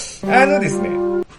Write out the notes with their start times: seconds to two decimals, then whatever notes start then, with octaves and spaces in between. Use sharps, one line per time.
0.23 G3 G4
0.70 G3 F4